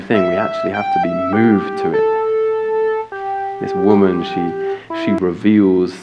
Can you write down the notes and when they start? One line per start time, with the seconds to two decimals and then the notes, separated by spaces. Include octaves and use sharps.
0.14 E5
0.74 G5
1.03 E5
1.33 G4
1.93 A4
3.12 G4
4.90 E4